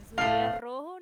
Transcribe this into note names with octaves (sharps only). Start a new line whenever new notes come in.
A2 A3 F5